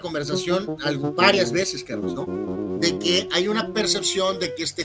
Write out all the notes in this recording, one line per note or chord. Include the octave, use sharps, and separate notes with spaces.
F4
F#3 F#4
F4
F3
F4
D#3
D#4
D#3 F4
D3
F#4
A#2
B2
A#2
G#2 F4
F#2 F#4
F2 F4
F#4
F#2 F4
G#2 F#4
F#2 F4
F#4
G#2
F4
F#2 F#4
G#2 F4
F#2 F#4
G#2 F4
F#2 F#4
F4
F#4
F4
F#4
F3 F4
F#3
F3
F#4
F4
F#4
A#4
B4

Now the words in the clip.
conversación varias veces, Carlos, ¿no? De que hay una percepción de que este